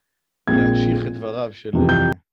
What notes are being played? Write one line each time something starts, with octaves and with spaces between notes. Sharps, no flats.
A#1 A#2 G#3 C4 G#6
F2 C3 E3
G6